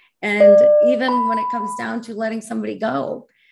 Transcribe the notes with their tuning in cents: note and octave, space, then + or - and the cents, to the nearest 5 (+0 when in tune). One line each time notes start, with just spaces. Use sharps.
D5 +30
B5 +10